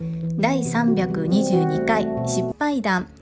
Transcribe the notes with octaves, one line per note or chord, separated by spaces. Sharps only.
E3
E3
B3
C3
F#4
G3
C4
F#4
A3
A3
B2